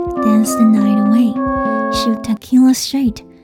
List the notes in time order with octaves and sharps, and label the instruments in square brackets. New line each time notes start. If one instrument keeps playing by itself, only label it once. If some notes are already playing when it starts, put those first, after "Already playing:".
Already playing: [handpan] F4
[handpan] C4 [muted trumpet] D5
[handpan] C4 [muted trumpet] D#5
[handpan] C4 [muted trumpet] D5
[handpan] C4
[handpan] C4 [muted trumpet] C#5
[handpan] A3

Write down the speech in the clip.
dance the night away, shoot tequila straight,